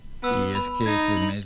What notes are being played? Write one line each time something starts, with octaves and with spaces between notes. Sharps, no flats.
B3 E6
B5
D#4 G#6
F#7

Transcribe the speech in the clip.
y es que es el mes